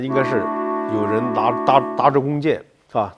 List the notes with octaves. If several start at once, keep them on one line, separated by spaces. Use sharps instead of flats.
A3 D4 E4 F#4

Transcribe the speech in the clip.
应该是有人拿搭搭着弓箭，是吧？